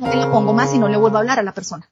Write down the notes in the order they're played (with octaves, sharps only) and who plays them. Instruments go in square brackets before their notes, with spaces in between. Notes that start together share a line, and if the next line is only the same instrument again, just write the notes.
[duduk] C#3 [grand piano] C4 A#4 F5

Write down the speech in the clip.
no me la pongo más y no le vuelvo a hablar a la persona.